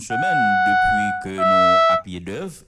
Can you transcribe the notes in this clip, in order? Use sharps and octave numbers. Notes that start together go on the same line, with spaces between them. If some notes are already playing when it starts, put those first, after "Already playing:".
F#5
E5